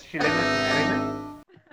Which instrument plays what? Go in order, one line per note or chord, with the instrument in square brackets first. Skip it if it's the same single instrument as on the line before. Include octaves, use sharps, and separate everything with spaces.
[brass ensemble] G#1 E5 [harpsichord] B3 D4 [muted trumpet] D#4
[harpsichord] D4 D#5